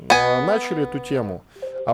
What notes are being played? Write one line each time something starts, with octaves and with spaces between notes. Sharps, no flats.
B3 G#5